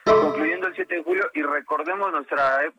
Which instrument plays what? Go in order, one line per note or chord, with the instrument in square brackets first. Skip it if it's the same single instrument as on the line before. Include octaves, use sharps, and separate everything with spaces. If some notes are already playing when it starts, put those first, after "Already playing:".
[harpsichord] D#4 A4 E5 B5 C6 D6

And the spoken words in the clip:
concluyendo el 7 de julio y recordemos nuestra